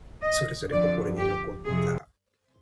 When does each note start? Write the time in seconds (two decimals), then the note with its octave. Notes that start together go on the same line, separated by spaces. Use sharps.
0.23 D#5
0.70 F2 D3 D5
1.18 G4
1.65 F2 C3 G#4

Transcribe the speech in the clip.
それぞれ心に残った